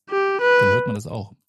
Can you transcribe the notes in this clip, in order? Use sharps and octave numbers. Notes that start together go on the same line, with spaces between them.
G4
B4